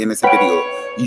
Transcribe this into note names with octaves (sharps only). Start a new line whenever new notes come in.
B4 C#5 F#5 G5 B5 D7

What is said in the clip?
en ese periodo. Y